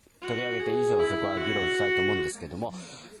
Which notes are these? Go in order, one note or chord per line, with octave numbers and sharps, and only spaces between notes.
F#4
G#4
E4
F#4
F#4